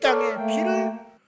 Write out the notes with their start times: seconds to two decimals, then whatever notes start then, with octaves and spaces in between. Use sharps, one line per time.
0.03 A4 A#4 C#5 D5
0.36 A3 A#3 G5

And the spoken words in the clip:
땅에 피를